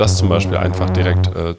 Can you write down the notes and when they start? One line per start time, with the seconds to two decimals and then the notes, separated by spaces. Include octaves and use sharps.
0.05 F#2
0.19 F#2
0.32 G2
0.45 F#2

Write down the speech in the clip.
das zum Beispiel einfach direkt äh,